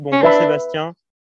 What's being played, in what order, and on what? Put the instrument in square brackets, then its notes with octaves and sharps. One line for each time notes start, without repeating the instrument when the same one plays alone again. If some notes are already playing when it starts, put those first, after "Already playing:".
[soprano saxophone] C#4
[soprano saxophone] D4 [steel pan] B4 E5 B5